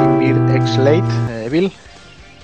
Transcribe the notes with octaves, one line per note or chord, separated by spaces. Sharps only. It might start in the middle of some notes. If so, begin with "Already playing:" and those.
Already playing: C#3 E4 G4
B2
A#2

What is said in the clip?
in Beard X Late. Eh, Bill,